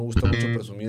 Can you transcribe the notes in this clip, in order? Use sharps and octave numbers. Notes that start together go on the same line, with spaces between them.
E2
F#2
A#2